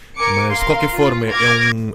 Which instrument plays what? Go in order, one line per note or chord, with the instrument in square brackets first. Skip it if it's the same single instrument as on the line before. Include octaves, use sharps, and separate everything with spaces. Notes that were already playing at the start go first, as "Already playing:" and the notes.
[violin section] A#4 G#5 D6 C#7
A#4 F5 C6
F4
D6 F6 G#6 A#6 D7